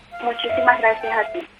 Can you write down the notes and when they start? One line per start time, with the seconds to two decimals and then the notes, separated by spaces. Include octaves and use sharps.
0.12 F5
0.31 F5
0.49 E5
0.87 A5
1.01 G5
1.14 F5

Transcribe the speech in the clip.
Muchísimas gracias a ti.